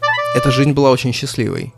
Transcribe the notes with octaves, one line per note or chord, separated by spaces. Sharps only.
D5
A5
B5
D5